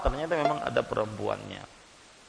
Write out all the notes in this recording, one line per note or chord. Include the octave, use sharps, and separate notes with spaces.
F5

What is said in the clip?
Ternyata memang ada perempuannya.